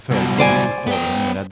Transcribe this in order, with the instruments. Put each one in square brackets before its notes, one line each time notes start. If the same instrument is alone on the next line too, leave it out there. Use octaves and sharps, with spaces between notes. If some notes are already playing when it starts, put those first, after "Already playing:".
[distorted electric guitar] C2 B2
[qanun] C5 D5 G#5
[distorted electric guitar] B3 G5